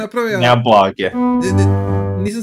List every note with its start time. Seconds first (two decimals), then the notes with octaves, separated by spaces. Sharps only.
1.13 B3
1.45 G2